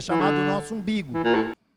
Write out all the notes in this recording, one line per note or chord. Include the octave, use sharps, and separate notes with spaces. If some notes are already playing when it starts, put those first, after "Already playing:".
E3
D3
E3
A#2
A2